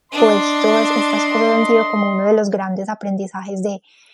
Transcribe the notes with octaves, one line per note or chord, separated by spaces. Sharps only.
D4 D#5 C6